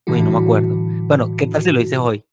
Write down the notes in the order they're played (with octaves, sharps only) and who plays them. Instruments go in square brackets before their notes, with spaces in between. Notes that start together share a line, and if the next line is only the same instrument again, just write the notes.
[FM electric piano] A2 D3 E3 G3 E4 F#4